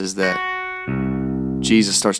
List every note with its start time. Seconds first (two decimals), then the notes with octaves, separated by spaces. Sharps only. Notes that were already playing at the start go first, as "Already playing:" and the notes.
0.23 F#4
0.88 C2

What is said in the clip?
is that Jesus starts